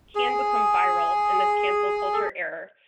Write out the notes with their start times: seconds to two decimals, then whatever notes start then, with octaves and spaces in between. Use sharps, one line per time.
0.15 G#4
2.14 A4